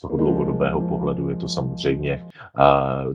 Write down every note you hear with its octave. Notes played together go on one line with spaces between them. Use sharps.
A#3
G#3
F3
G#3
F3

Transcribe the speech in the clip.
toho dlouhodobého pohledu je to samozřejmě eh,